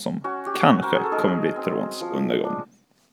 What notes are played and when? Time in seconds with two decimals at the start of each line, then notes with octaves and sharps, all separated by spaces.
0.24 C#4 F#4
0.46 G4
0.54 F#4
0.68 C#4
0.83 A#4 C5
0.95 G#4
1.03 A4
1.12 D#4 G#4 A#4
1.56 C4
2.01 F3
2.45 D4